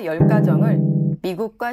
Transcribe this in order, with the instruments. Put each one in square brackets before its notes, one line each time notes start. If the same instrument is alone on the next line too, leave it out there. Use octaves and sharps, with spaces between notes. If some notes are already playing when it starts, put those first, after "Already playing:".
[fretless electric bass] D3 E3 G3 G#3